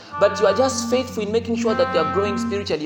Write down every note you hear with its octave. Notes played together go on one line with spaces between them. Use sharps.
F#2 D4
F#3
F#2
A#3
F#2
F#3
F#2
A#3
F#2 C4
F#3
F#2
A#3
F#2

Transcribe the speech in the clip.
but you are just faithful in making sure that they are growing spiritually.